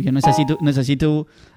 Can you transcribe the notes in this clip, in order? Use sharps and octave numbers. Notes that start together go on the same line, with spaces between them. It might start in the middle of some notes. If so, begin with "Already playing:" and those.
D#4 G4 B4 G#5 A#5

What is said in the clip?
Jo necessito, necessito